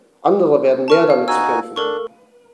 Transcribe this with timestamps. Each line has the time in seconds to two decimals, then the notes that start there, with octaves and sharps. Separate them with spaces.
0.88 A5 C#6 F6
1.10 F5
1.28 D#4 F#4 G#5 E6
1.76 D4 A4 A#4 C#6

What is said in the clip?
Andere werden mehr damit zu kämpfen haben,